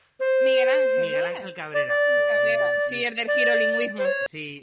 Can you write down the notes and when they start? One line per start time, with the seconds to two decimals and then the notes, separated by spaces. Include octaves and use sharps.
0.20 C5
1.74 D5
1.88 D5
3.28 D5
3.98 C5
4.05 C#5